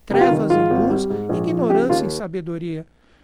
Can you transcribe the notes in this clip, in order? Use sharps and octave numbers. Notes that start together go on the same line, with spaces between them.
F1 G4
F4
D#3
G#2 F4
G#1
G3
G#2
A#1
F3
C#3 G4
D#2 F4